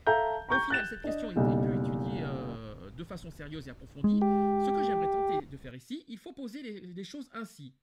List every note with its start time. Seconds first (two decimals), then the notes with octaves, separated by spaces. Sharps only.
0.07 A4 E5 F5 A5 A#5 G6
0.49 A#5 C#6 G6
0.70 F#6 A6 E7
1.04 D4 D#5
1.36 F#1 B1 G3 D#5
4.04 G#3
4.21 G4